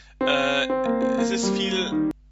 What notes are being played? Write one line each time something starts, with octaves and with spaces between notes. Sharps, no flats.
C4
C4
A#3
C4
A#3
G3
D#3